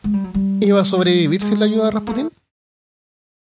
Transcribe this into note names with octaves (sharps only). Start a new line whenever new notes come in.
G#3
G3
F#3
G3
G#3
A#3
A3